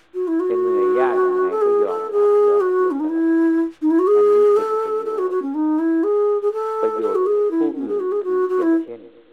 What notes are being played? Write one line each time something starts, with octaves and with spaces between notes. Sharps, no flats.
F#4
E4
F#4
A4
G#4
A4
G#4
F#4
C#4
D#4
E4
D#4
E4
F#4
G#4
A4
A4
F#4
F#4
C#4
D#4
E4
G#4
G#4
A4
A4
F#4
G#4
E4
C#4
G#4
F#4
G#4
F#4
F#4
E4